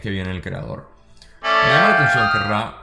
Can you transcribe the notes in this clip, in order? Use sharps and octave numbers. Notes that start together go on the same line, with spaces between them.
A3 C#4 D5
F5 G5
D#6 F6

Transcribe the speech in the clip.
que viene el creador. Me llama la atención que Ra